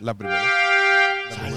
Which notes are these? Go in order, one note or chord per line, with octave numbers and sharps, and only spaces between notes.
G4 F5 G5